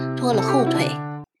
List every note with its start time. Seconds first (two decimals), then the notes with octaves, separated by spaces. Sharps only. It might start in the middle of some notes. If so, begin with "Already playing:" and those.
Already playing: C3 E4
0.32 C3
0.39 A4
0.48 G4
0.58 F#4
0.66 E4
0.75 D3 D4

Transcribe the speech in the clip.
拖了后腿，